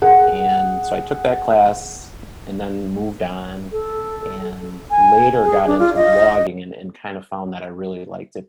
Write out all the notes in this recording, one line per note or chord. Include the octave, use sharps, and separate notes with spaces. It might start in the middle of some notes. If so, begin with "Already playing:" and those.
G#4 F#5
A4
G#5
G#4
D4
F4
D#5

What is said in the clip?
And so I took that class and then moved on and later got into blogging and, and kind of found that I really liked it.